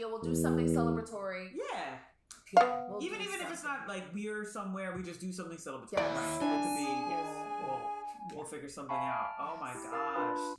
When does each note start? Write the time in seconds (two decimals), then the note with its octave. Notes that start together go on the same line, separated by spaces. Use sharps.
0.22 E2
2.57 B3 F5
5.97 D#2 E4 D5
6.41 D4 G#5
6.83 G#4
8.89 E5 F5 G#5 A5 B5 C#6
9.10 A5 F6 D7
9.75 E4 G4
9.92 A#4 F5 F6 A6
10.15 D4 F4 B4 B5